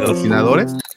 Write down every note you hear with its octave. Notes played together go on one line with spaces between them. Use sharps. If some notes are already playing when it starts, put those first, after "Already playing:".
Already playing: C4 C#5
F3
C3
C3